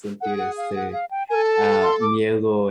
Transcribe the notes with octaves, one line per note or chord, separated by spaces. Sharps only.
G#4 A4 F#5
F#5
F5
F#5
F5
G5
A4 A#4 G#5
A5
C6
D6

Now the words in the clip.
sentir este uh, miedo,